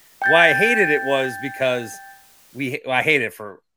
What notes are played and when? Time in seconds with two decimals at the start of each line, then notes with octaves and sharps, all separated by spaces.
0.22 G5 G6 A6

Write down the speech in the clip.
Why I hated it was because we well, I hated it for